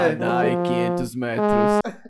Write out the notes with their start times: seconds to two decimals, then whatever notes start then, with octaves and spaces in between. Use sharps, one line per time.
0.20 F3
1.38 G#3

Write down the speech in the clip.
Radar 500 metros.